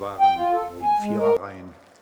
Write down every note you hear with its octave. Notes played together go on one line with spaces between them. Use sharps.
G5
F4
A4
F2
G#5
G#3
A#4